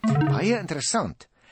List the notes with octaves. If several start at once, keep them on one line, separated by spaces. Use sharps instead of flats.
A3
C#3
D3
D#4
C#3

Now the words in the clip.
Baie interessant.